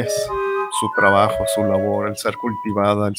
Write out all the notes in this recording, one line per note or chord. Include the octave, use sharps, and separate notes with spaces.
G#4 D5 D#5
G4 G#5 C6 D#6
A5 B5 C6
B5 F6 F#6
C#5 E5
B5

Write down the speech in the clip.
es su trabajo, su labor, el ser cultivada,